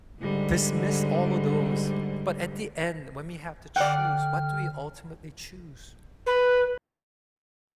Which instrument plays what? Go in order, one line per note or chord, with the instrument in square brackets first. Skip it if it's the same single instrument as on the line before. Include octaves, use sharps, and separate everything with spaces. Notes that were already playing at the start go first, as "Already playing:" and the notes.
[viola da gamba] G#2 D3 G3
[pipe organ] D3 F6 [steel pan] D5 F#5 [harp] G5
[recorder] B4